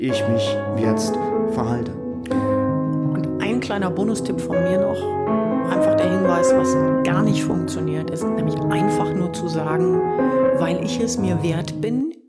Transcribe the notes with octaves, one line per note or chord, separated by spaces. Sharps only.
G#2 C#4 C#5
G#2
G#2 C#4 C#5
G#2
C#3 A3 A4
E2
G#4
E2
A3 A4
E2
E2
C#3
E2
E2
G#2 C4 C5
G#2
D#3
D#3
D#3
F#2
F#2
F#2
E3
C3
E2
E3
F#2 C#4 C#5
C#3
F#2
G#4
C#3
E3 A3 A4
E3
C4 C5
E3
D#4 D#5
G#2
F#2 C#4 C#5
F#2
C4 C5
F#2
C4 C5
F#2
D#3
F#2
D#3
D#3
F#2
F#2
F#2
E3
E2 A3 A4
D#3
G#4
D#3
G#4
E2
E3
E3
A2
E3
E2 F#4
E3
G#4
E2
C4 C5
C#3
E2 C#4 C#5
E3
E2
E2
G#2
D#3
D#3
D#3